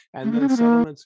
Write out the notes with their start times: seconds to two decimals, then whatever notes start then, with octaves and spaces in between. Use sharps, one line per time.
0.24 A3
0.32 A#3
0.40 C#4
0.49 C4
0.57 A#3